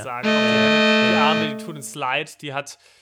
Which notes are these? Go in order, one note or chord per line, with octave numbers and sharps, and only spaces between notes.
A3 D#5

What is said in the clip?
sagen, ach, Ja, die ja. Henne, Ja, die ja, Arme, ja. die tut uns leid, die hat,